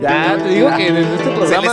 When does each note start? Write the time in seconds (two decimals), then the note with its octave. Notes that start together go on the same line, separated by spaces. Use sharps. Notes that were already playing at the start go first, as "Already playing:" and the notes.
Already playing: G3
0.08 E3
0.24 E3
0.39 A3
0.56 E3
0.72 E3
0.87 E3
1.03 A3
1.19 G3 D5
1.30 G3 C5
1.41 D5